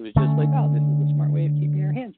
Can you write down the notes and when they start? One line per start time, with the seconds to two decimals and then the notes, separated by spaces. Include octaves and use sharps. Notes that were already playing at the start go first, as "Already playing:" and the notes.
0.16 D3 A3 C#4